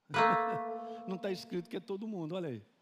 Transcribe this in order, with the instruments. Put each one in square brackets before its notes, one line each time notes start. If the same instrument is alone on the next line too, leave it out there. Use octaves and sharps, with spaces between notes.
[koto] A3 A#3 B4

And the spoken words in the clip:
Não está escrito que é todo mundo, olha aí.